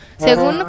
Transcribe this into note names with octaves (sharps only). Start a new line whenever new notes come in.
D#3
F3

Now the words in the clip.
Según Ajá.